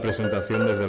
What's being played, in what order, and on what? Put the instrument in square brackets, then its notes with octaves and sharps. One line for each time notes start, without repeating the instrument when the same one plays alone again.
[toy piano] D5
C5
B4
C5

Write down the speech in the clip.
presentación, desde